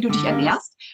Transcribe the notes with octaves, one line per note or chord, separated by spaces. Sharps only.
D3 D6
G3 A#3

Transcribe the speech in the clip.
du dich ernährst,